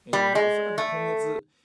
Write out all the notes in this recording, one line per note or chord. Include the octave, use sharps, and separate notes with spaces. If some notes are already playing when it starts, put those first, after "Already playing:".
G3
G#3
A3